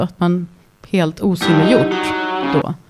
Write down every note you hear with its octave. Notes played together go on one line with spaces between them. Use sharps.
G2 F#3 E4 G4
D#4
F#3 D#4
C#3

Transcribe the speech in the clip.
Att man helt osynliggjort då